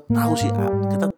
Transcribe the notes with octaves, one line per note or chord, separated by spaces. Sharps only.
A2 A3 A#3
G#2 G#3
G3
G#2 G#3